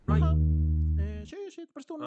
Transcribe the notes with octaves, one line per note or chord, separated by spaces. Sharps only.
D#2